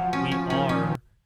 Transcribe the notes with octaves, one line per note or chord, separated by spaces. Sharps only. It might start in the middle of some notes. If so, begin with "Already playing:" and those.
Already playing: F3 F#3
C#4
C#4
D#3 C#4
C#4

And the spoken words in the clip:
we are